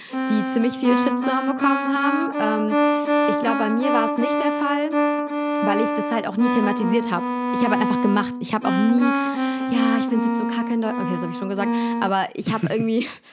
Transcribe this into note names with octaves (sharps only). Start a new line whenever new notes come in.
C4
B3
C4
C#4
C#4
D4
D4
D4
C#4
D4
D4
D4
D4
B3
A#3
B3
C4
C#4
C4
C4
A#3
B3
A#3